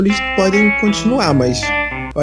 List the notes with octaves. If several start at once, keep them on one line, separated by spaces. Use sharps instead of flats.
C4
C#4
E3
G#2
D4
C3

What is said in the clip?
eles podem continuar, mas Eu